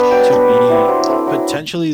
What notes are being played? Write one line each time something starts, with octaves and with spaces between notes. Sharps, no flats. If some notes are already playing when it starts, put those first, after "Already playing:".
Already playing: B3 D4 B4 D5
F#3 G5
B3 D4
G3
C4 E4
F#3 C5
A3 C4
F#3